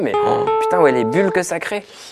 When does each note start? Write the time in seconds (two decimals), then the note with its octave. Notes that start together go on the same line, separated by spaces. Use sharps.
0.14 G#4
0.47 A4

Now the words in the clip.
Mais oh, putain ouais les bulles que ça crée.